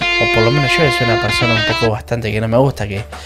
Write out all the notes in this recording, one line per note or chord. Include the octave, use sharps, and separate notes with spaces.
F4
F4
E4
D#4
E4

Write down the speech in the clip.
o por lo menos yo que soy una persona un poco bastante que no me gusta que